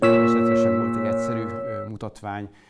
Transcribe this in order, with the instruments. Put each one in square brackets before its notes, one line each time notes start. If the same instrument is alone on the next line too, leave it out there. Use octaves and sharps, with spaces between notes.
[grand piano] A#2 [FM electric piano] C#5 E6 B6